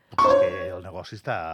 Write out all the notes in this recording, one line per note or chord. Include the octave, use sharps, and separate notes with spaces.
C#6
C5
C#5